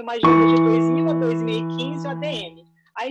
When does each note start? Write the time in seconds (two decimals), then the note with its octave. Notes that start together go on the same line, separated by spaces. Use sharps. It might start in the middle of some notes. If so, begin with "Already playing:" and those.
0.23 E3 C#6